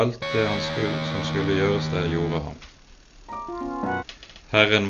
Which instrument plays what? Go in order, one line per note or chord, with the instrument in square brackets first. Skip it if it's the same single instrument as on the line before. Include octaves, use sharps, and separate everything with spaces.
[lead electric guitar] D#2 C#5
[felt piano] A#5 D6
[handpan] F4
B3 C#4 F4
[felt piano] F#2 B2 [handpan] B4 F#5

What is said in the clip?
alt det skulle, som skulle gjøres der, gjorde ham. Herren